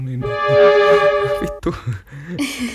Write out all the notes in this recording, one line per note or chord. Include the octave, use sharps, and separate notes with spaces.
G#4 D5